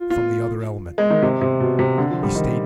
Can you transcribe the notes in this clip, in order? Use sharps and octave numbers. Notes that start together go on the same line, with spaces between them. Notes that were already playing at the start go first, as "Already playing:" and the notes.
Already playing: F4
F4
G#3
D#3
C3
C3
B2
C3
D3
F3
G3
D#3